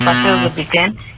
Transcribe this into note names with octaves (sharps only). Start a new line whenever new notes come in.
B2